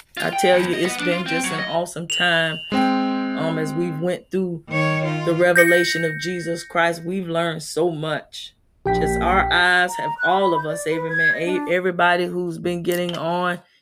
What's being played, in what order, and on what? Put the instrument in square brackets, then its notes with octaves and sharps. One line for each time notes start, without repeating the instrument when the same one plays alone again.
[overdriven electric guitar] F4
G5
E2
D#5
B3
D4
F4
C4
F#3
D#5
[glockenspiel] F7 F#7
[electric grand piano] G#3 C4 G5
[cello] D#3 C#5
F4
[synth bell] G6 A#6 C#7
[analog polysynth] A#1 [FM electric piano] G4 G5 B6
[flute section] A#5
F#6
B5
G6
D5
B4
G#6
D#5
D4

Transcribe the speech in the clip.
I tell you, it's been just an awesome time. Um, as we've went through the revelation of Jesus Christ, we've learned so much just our eyes have all of us, amen. Everybody who's been getting on,